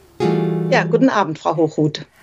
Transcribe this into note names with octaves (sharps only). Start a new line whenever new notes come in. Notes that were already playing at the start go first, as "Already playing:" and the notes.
E3 G3 A3 F4 F#4 G#4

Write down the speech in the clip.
Ja, guten Abend, Frau Hochhuth.